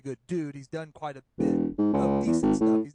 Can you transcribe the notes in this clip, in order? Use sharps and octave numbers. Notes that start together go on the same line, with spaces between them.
E1
G#2
C#2
E2
G#1
A2